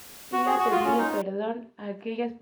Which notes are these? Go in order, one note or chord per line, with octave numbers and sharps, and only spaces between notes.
F#4
G#4
F#4
F4
C#4
D#4